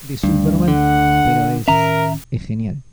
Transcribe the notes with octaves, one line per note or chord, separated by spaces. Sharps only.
D2 G2
D3 F#5
A2 D#3 C#4 A#4 E5 A#5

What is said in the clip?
de Superman, pero es, es genial.